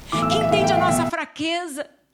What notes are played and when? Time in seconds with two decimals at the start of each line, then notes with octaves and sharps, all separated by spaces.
0.12 B1 A2 E3 D6
0.22 E6
0.31 F5
0.41 E5
0.51 B1 A2 E3 F5
0.64 G5
0.77 F5
0.89 B2 E5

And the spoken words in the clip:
que entende a nossa fraqueza,